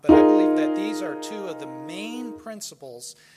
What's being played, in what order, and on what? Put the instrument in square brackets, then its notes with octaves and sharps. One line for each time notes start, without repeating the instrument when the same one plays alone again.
[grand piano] D#4 F4 G#4 A#4